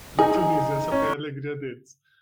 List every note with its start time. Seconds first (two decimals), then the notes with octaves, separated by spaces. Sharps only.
0.19 D#4 G#4
0.92 C#4